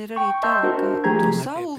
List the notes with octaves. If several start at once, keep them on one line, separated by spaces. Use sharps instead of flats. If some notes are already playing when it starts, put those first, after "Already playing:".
G5 C#6
D#5 E5 A5 C6 E6 G6
D4 F#4 A#4 C5
F3 A3 G4 G#4 A#5 G#6